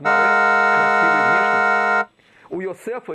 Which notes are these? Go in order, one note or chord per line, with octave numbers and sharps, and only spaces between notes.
G#3 A#4 F5 F#5 E6